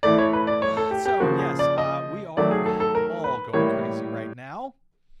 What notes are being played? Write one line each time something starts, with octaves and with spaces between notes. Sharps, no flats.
A2 E3 A3 D5
C#5
B4
D5
C#5
A4
G4
G4
C#3 F3 A#3 F#4
G#4
D5
D#5
D#3 F#3 A3 D5
G#4
A4
A4
A#4
B4
A2 E3 G3 A#3 C#5